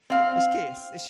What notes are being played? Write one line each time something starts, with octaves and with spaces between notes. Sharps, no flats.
C4 F5